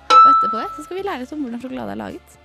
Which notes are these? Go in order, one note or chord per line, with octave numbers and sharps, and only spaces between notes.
E6